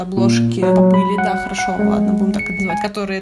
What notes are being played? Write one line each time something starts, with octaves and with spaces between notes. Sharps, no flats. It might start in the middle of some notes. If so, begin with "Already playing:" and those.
A#2
F#3
B5
F#5
F#5
G#3
C#7
G#5